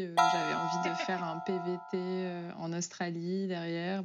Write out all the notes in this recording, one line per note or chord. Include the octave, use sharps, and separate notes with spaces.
F5 F#5 A5 B5 E6 F6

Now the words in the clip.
Euh, j'avais envie de faire un PVT euh, en Australie derrière.